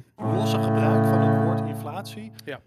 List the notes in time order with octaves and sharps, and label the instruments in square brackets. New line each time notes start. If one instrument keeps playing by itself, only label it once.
[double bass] A2 C#3